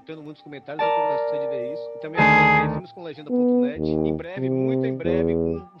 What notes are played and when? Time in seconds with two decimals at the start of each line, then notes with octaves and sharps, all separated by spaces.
0.79 A#4 D5 A5
2.17 D2 D#3 G#4 A5
3.30 B3
3.78 D#2
4.38 C3
5.05 E2